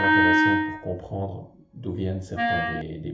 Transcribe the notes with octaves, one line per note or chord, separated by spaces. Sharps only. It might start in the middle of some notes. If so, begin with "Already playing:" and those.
Already playing: D#4
A#3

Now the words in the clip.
intéressante pour comprendre d'où viennent certains des,